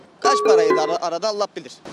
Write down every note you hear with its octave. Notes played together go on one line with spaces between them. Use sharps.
G#4
A4
F#4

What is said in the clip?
Kaç parayı da ara- arada Allah bilir.